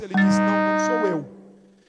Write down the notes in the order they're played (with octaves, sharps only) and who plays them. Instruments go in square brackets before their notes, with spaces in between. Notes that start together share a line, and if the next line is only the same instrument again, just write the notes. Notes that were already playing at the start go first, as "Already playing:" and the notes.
[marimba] G3 A6 [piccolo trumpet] D#4